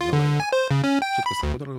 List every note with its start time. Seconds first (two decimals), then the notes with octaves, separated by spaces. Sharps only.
0.01 F4
0.13 D3
0.40 G#5
0.52 C5
0.71 C#3
0.84 C#4
1.02 G5
1.26 B5
1.43 D2